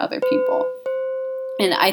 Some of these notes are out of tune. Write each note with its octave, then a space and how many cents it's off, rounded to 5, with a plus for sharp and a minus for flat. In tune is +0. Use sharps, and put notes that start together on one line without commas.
C5 -45
C5 +5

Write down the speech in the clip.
other people. And I